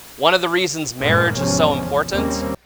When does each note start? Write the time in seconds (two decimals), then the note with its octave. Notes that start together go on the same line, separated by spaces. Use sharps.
1.01 G1 F#2 A#2 G#3 A#3 B3
1.35 G#1 E2 C3 F3 C#4
2.10 D#2 G3 A#3 C4 C#4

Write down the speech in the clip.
one of the reasons marriage is so important